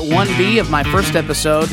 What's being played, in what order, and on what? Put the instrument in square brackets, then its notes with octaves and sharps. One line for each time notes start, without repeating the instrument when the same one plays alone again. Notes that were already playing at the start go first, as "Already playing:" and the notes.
[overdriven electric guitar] B2
B2
D3
D#3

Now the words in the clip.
1B of my first episode.